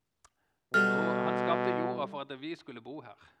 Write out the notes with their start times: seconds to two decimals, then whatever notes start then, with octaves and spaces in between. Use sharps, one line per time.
0.74 B2 F#3 G3 A3 F6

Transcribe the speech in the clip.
og han skapte jorda for at vi skulle bo her.